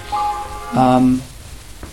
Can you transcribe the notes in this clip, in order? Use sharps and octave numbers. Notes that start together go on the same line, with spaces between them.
G#5 C6 D6